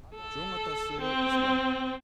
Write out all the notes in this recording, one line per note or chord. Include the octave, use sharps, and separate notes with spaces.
A4
C4